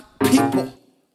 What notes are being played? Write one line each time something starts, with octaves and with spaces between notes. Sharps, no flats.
G#2 C3
A#2 C#3
C3